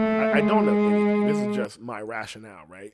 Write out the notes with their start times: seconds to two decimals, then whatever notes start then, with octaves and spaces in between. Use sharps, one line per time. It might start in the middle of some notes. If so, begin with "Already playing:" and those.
Already playing: A3
0.32 G#3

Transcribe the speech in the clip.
I, don't know anything. This is just my rationale, right?